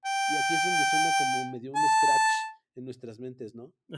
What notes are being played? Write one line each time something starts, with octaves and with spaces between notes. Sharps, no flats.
G5
A5